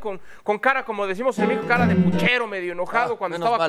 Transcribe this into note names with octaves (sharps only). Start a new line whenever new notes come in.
G3 A3 C4 G#4 A4 B4
E3
F2 G#2 C3 D#3 A3 A#3
F3 F#3
D#4 E4 B4 D5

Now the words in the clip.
con, con, cara, como decimos en México, cara de puchero, medio enojado ah, cuando estaba